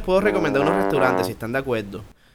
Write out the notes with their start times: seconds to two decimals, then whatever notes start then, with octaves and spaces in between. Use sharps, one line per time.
0.22 G#2
0.59 G2
0.94 F#2